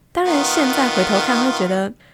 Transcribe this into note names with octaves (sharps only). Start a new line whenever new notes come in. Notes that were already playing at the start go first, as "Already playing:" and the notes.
D#3 B3 F4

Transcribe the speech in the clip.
当然，现在回头看会觉得，